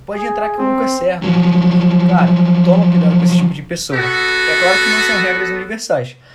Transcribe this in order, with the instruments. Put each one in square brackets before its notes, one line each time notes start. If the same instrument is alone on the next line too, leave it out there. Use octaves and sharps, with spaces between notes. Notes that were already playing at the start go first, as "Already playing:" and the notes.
[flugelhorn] G#4
C4
[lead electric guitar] F3 F#3
[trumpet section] B3 F#4 A4